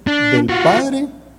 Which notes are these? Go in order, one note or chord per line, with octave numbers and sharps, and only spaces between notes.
D4
F4 F#4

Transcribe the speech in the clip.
del Padre